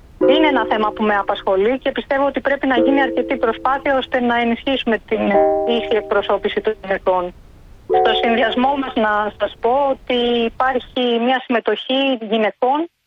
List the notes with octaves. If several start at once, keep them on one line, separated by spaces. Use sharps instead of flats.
D#4 F#4 C5
E4 A4 C5
D#4 G4 D#5 G5 B5
F#4 A4 C5 F#5